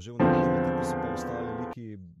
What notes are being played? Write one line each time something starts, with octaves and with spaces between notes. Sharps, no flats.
E2 D3 F3 C4